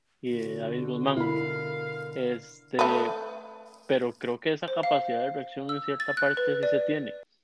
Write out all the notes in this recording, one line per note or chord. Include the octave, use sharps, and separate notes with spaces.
B2 D3 F#4
E4 A#4 F5 B5
A3 B4
C5
F5
E6
A6
F#6
B4
D5